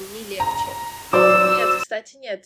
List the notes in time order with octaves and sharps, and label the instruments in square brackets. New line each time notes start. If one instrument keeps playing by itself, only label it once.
[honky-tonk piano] A#5
[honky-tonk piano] F#3 [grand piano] C5 D5 D6 [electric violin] E6